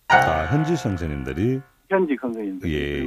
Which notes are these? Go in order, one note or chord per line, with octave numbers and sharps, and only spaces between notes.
C2 F#5 G5 A#5